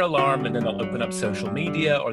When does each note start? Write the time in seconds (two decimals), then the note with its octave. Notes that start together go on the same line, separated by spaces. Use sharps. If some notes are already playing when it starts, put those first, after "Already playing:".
0.18 D3 F#4
0.40 G2
0.61 G2
0.82 F#3
1.03 F#3
1.25 G2
1.45 G2
1.67 D3